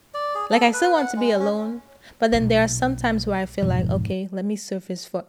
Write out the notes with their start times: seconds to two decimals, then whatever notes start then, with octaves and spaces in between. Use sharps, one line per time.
0.14 D5
0.35 G#4
0.51 A4
0.73 B4
0.96 F#5
1.16 G#3
1.39 C#4
2.32 B1 A#2
3.62 F1 G#2 B2 F3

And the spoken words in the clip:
like I still want to be alone, but then there are some times where I feel like, okay, let me surface for